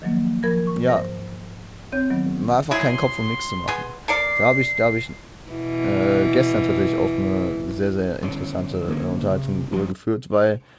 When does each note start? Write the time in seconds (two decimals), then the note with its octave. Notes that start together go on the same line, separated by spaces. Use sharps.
0.02 D#3 F3 F#3 A#3
0.43 F3 A#4 B5 G#6 A#6
0.67 C#6
0.88 G#2 C5 A#6
1.92 D#2 C4 C#5 G6
2.10 D#3 F#3 B3
2.71 F#3 E4 G#4 C6
3.68 B3 G#4
4.08 A4 A#4 D5 C7
5.50 B2 E3
8.22 G1 E2 C#3 C#4
8.88 D3 A#3 C#4
9.30 C3
9.71 D#1 C#2 D3 F3